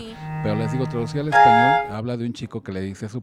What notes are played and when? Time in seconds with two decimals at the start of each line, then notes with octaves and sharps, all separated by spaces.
0.11 D#3
1.32 G#4 F5 G#5 A#5